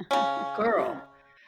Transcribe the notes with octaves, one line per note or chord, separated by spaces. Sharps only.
C#3 C#4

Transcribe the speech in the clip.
girl.